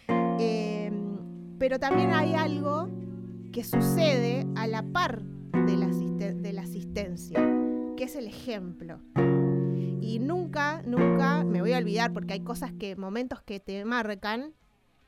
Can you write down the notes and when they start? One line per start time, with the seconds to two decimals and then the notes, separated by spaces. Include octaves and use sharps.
0.09 F3 A#3 C#4 F4
1.91 A#2 F#3 C#4 F#4
3.73 C#3 F#3 A#3
5.54 F3 B3 F#4
7.35 B3 D#4 F#4 B4 D#5
9.16 C#3 F#3 C#4 F4 A#4
10.97 F3 A#3 F4 A#4 C#5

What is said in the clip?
Em, pero también hay algo que sucede a la par de la, de la asistencia, que es el ejemplo. Y nunca, nunca me voy a olvidar, porque hay cosas que, momentos que te marcan,